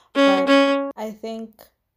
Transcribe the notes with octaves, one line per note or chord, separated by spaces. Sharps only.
C#4
C#4